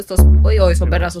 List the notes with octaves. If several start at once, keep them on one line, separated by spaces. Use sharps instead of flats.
D2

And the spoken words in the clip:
στο σπίτι, όχι όσο περνάς στο